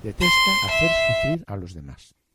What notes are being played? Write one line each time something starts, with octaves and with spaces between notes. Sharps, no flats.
C6
E5